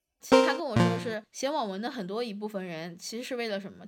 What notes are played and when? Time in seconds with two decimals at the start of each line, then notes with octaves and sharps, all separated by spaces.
0.32 C4 A#4 C5
0.76 A#2 F3